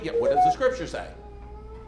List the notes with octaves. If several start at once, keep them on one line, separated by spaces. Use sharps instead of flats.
A#4
C#5
F#5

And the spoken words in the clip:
Yeah, what does the Scripture say?